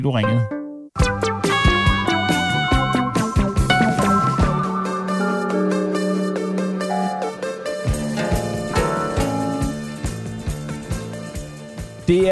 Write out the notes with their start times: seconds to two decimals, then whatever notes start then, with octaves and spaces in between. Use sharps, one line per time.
0.23 C5
0.51 D4
1.49 C#5
2.07 F#5
3.70 F#5
5.19 A#3 G#4 G#5 F6
5.52 D#4 G#4 D5
6.90 F5 F#5 G#5
8.17 F3 G#3
8.75 E3 F#3 A4 A#4
9.16 F2 C#4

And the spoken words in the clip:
du ringede. Det